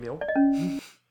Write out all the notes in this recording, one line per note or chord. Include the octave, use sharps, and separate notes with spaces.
D5
D#5
C#4